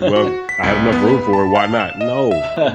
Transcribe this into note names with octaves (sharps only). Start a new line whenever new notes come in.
F#4
B6
C2
B3
B5
A5
F5
E7
D#5
E5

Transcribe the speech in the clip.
Well, I had enough room for it. Why not? No,